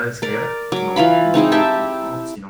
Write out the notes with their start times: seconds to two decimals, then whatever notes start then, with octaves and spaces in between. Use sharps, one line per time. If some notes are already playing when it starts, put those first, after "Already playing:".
0.22 A#4 D5
0.72 F#3 D6
0.96 E3 F4 F5 B5
1.34 C4 D#4 E4 G#4
1.52 G4 E5 G5 A5